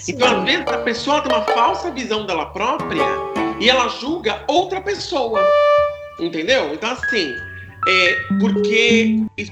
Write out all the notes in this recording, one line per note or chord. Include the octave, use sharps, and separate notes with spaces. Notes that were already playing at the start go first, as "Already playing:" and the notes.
E3 G#3 C#4
A#3 D5
D#5
A4 D5 G5
E2
G4 A4 C#5 E5 G#5
A3 E4 F#5 G5
D5
G#6
E6
A#6
G3
G#4
A3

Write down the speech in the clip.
Então, às vezes, a pessoa tem uma falsa visão dela própria e ela julga outra pessoa. Entendeu? Então, assim, é, porque isso